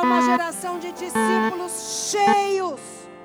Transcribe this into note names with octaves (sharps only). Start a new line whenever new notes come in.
B3
A3
A3